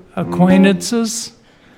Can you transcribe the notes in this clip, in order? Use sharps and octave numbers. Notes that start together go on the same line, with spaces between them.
F2
C#4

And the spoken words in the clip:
acquaintances.